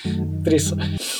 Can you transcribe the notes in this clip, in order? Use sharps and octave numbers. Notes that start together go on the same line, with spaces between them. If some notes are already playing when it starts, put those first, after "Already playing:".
F#2 D#3 F#3 A3
G3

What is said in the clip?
актриса